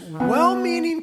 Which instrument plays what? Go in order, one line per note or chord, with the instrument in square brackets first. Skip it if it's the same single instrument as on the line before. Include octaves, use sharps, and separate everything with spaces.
[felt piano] B3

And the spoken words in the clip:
well meaning